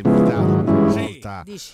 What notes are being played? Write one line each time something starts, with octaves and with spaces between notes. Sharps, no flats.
C#3 F3 G#3 B3 E4
G#2 D#3 F#3
G2 E3 G#3 C#4 E4